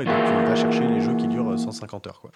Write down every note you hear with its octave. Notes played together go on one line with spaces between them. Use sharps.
E3 A#3 F4 F#4 G#4 E5